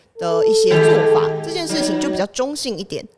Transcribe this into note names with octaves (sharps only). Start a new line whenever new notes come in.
A4
D#3 G#3 G4
F#3 D#4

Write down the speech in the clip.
的一些做法，这件事情就比较中性一点。